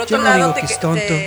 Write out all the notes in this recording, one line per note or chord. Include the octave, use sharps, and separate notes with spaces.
C5
D6
E5
G5
F#5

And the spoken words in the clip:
otro Yo no lado, digo te, que es te- tonto.